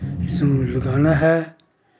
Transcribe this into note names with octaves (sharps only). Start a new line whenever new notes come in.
G2 C#3
F2 B2
D2 C#3 F3 F#3
D#1 B1 F2 C3
A1
D#2 D3 D#3 C4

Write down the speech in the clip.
ਇਸ ਨੂੰ ਲਗਾਉਣਾ ਹੈ।